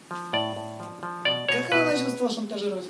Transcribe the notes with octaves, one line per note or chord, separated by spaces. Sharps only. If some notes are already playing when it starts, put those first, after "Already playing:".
F3
A2 D5
A2
F3
F3
B2 D5
B2 C#5
B2 B4
B2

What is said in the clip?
Как она начала стала шантажировать?